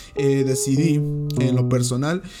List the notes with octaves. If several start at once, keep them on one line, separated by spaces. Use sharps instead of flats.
G#4
D3
B2